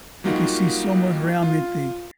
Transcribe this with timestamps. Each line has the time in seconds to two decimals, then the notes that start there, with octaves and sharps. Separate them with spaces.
0.24 F#3 G3 A#3 D#4 F4 F#4
1.42 F4